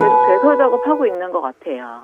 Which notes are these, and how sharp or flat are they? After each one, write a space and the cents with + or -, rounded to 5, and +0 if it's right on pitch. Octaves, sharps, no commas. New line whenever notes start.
B4 +0 A5 -40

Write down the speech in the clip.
계속 제설 작업하고 있는 것 같아요.